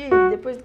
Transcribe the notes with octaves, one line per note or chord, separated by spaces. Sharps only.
F#4